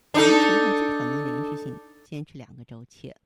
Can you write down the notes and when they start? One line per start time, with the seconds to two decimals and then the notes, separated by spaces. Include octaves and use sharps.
0.14 D4 D#4 A4